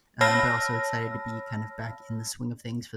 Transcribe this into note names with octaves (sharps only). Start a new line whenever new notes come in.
C#5 A5 B5 E6 F6 A#6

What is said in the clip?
um, but also excited to be kind of back in the swing of things for